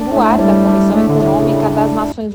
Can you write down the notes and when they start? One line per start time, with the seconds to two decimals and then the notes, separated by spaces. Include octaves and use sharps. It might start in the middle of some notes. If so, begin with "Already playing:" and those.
Already playing: D4
0.11 A2 A3
0.39 A2 G3
0.67 D4
0.94 A2 A3
1.08 D3
1.21 A2 D3
1.36 C#3
1.49 G3
1.77 D4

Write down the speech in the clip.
do Ar da Comissão Econômica das Nações